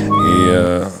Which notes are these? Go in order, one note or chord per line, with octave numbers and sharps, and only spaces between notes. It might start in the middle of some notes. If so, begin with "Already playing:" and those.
Already playing: G#2 D#3 G3 C#4
C#6
D#6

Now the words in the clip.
Et euh,